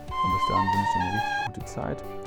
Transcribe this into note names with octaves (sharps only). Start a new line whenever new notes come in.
C6
A#5
G#5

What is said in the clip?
Und bis dahin wünsche ich dir eine richtig gute Zeit